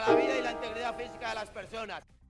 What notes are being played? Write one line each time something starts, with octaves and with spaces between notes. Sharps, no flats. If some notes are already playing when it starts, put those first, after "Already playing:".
D#4 E4 G4 G#4 A#4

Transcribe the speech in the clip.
la vida y la integridad física de las personas.